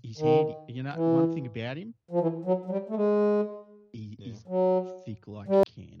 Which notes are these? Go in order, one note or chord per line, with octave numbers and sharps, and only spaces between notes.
D#3
E3
F3
E3
F#3
F#3
G3
A3
G#3
F#3
G3